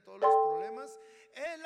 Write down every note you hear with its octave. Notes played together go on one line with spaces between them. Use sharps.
A4 D5 G5 C6